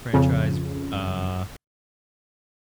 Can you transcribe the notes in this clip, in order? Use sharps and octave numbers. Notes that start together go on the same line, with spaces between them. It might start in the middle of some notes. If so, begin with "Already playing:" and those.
F2 C#3